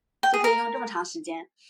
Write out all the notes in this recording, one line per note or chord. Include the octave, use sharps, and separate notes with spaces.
G5
G#4
A#4